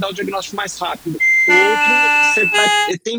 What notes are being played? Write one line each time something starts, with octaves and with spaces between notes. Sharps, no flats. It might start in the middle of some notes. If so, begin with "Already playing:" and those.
C7
D4
E7
G#4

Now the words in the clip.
dar o diagnóstico mais rápido. O outro, você vai, tem